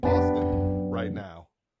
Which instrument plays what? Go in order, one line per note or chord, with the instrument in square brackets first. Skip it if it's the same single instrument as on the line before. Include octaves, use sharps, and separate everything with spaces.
[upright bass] F2 [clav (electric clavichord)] B3 D4 G4 B4
[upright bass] F2
F#2